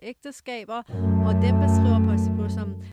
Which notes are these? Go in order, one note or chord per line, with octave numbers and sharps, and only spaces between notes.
F#2 A3